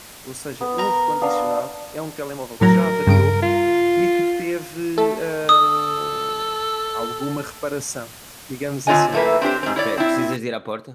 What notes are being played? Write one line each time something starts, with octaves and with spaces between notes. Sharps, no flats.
B3
A#4 A#5
B3 D4 F5
A2 F#3 A#4 A#5
G2 C#3 D7
F4
A3 A4
A4 D#6
D3 C4 F4 C#5 D#5 G#5
F#2 A2 A3 A#3 B4
C4 D4 G4 C5
G#2 C4
E4 C#5 D5
C4 E4